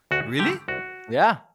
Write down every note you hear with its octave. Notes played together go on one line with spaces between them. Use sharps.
D2 F#4
D3 A3 G4
C2 F#4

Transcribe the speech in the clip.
Really? Ja.